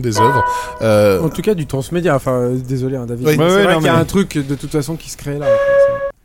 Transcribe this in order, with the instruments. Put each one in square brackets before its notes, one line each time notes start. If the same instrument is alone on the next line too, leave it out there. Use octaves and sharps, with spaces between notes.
[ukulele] B4 D#5 B5
[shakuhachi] C#5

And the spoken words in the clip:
des œuvres. Euh, En tout cas, du transmédia. Enfin, euh, désolé, hein, David. Oui. C'est ouais, vrai qu'il y a mais- un truc de toute façon qui se crée là, quoi. C'est vrai.